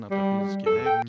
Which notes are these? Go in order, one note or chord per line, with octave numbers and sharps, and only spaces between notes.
G3
G3
A4
G5